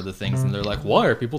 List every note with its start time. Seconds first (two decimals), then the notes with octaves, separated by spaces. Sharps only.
0.25 B2
0.32 C3
0.61 E3
0.74 D3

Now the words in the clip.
of the things. And they're like, "Why are people